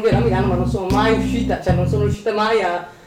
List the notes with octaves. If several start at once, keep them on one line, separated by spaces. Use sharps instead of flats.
C#2 B2 F#3 A#3
B1 B2 G3 C4
F1 F2 C3 D#3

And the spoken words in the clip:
via da Milano ma non sono mai uscita, cioè non sono uscita mai a